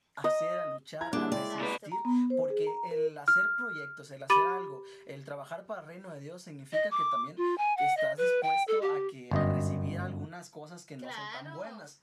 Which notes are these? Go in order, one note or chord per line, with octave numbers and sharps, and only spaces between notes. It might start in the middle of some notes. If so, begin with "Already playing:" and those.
D#5
E4 A#5 G#6
G3 A#3 D4 E4 G#4 D6
G#3 E4 D5 G5
A#2 B4
A#5
B3
C5
G#4
A#5
A#4
F6
G4 B5 D6 A6 D#7
D#5
D6
F4
G#5
F#5
D#5
B4
G5
A4
G4
G1 F#2 D#5